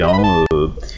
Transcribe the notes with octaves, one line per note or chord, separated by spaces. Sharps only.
G4
D#5
B5
B4
A5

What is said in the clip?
Hein.